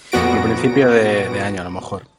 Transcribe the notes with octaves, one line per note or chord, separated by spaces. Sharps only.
F2 A#2 B3 F#4 A#6 D7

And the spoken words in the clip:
al principio de, de año a lo mejor.